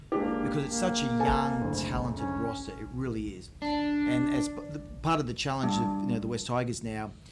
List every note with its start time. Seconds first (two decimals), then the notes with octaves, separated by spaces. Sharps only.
0.12 G#3 A#3 D4 G4
0.65 A#3
1.20 A4 G#5
1.61 F#1 D2
2.14 C#4
3.62 D4
5.63 G2